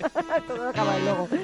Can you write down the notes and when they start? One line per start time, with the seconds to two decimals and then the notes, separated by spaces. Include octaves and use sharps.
0.18 E4
0.76 C#3 D#4 F4 C#5